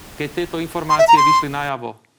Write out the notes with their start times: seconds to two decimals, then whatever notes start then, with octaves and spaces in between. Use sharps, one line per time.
0.89 C6
0.99 E5
1.08 A#5
1.17 C6